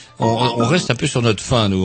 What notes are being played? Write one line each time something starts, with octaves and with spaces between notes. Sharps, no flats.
A#1 A#5
A#5
A2 F#3 D#6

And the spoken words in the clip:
on, on reste un peu sur notre fin, nous.